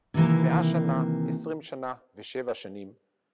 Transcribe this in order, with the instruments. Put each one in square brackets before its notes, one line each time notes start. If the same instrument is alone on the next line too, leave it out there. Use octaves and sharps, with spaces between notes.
[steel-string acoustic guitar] C3 D#3 E3 A#3